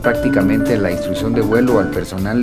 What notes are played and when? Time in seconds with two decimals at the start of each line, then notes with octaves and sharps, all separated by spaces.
0.04 D4 F#6
0.23 C#3
0.41 C#3
0.60 D4
0.78 D4
0.97 D4
1.15 C#3
1.34 D2
1.52 B3 F#6
1.71 D2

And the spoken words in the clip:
prácticamente la instrucción de vuelo al personal